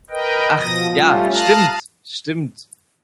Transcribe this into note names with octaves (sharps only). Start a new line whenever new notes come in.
A#4 B4 D#5 G5
B2 F3 D#6 A#6
G3 A3 C#4 F4
F5 A5 A#5 D#6 F6 F#6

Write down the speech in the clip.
Ach, ja, stimmt, stimmt.